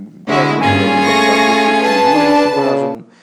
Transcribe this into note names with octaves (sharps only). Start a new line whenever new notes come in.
D3 G#3 E4 F#4
G2 A#3 C#4 F4 G#4 G#5
A3 C#6 A#6
B4 A5
D4
C#3